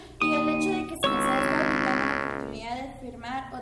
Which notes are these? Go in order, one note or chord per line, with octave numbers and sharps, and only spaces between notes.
D#2 D#6
G#1 C#2 C#5 C#6 E6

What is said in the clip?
y el hecho de que se les ha estado quitando la oportunidad de firmar o